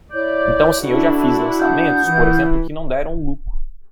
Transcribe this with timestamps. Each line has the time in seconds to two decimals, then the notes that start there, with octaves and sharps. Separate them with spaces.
0.13 E4 C#5 D5 G6
0.83 D4 E4 F#4 A4 D5
1.60 F#5 D#6 G6
2.05 E3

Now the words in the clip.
Então, assim, eu já fiz lançamentos, por exemplo, que não deram lucro,